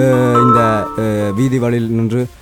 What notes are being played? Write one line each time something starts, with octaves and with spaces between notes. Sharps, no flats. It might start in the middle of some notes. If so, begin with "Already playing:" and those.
Already playing: D4
A#5 D6
A4 C5 C6 E6
E6
A#5 D6
E4
G4 A#4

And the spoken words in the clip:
இந்த வீதி வழியில் நின்று